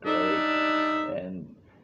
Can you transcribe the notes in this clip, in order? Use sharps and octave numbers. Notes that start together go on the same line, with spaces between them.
G3 D4 D#4 E5